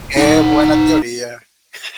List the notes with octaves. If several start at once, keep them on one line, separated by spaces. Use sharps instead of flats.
D#4 F#5